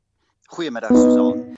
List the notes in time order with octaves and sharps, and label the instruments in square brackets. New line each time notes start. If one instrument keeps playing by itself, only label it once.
[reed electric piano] B3 D#4